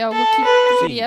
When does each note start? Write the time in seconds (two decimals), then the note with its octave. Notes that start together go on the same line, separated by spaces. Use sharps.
0.12 A4
0.44 B4